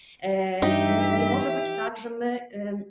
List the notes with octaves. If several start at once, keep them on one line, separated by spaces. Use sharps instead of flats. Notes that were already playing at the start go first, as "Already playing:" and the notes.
G2 E3 D#4 G4 E5